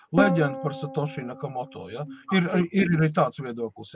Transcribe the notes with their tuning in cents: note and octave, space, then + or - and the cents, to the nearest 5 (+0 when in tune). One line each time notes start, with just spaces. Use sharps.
C4 +35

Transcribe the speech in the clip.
leģendu par Satoshi Nakamoto. Ja? Ir, ir arī tāds viedoklis.